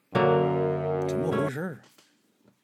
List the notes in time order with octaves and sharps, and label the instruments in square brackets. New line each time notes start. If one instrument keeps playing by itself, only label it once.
[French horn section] F#2 [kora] D3 F#3 A#3
[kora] A3 C#4 E4